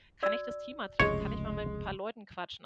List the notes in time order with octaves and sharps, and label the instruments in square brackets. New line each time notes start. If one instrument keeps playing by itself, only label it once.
[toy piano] F#4 D5 E6
[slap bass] F1 C#2 G2 [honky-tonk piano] G#3 [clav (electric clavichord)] C#5